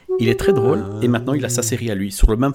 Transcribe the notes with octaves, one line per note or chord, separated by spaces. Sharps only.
F#4
G4
G4